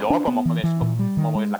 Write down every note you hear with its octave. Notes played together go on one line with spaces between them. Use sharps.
D4
B3
E3
E3
A#2
G3
D#3
G#3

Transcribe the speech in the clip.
luego, ¿cómo mueves, cómo mueves la